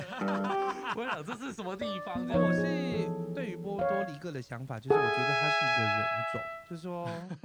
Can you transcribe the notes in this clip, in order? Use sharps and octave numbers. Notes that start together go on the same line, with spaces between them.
G2
G4
D5
B3
F3 D#4 C5 C#5
G#4
E3 A4
C#5 F5
G#4 A4 E5 F#5 G#5